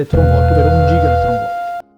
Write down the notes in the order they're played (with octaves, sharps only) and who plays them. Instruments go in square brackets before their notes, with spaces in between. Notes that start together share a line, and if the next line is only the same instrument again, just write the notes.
[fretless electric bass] E1 [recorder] B4 [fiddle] F5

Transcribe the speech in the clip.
eV, ovvero 1 GeV.